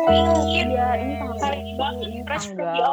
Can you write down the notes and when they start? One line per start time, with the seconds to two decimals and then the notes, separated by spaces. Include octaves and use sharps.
0.07 E2 G#3 A#4 E5 F#5